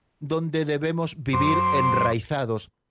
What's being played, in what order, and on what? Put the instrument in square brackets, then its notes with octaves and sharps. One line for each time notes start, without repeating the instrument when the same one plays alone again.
[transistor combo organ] F#2 C5 C6 D6